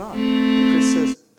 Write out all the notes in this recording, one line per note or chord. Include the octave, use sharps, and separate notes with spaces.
A3 C4